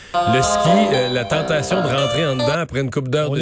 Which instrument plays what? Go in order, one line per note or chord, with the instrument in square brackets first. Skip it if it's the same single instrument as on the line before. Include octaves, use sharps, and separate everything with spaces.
[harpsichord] F3
G#3
G2
G5
C2
A#1
D5
D4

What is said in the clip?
Le ski, euh, la tentation de rentrer en dedans après une coupe d'heure On de